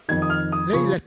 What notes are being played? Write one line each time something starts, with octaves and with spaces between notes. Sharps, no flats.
F2 D#3 G#6
D#6
F6
D#6
C#3 F3 C#6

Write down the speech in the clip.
ليلة